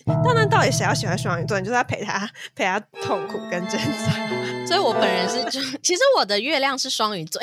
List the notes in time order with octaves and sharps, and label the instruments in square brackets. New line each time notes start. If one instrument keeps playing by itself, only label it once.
[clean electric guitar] C2 [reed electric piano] A#2 D#3 E5
[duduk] G4 [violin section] A#4 G#5 E6
[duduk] A3 [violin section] A#6
[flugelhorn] G#3 [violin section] A5 G6 C7
[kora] B2
[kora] A3 G4 [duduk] B4 [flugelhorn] F5 [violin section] F#5 E6